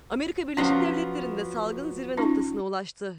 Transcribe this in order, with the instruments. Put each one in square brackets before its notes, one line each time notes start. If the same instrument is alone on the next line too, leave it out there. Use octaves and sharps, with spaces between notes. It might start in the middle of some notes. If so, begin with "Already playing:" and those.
[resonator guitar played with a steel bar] F3 F#3 B3 [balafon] C#4
[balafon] C#4 D#4 F4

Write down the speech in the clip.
Amerika Birleşik Devletleri'nde salgın zirve noktasına ulaştı.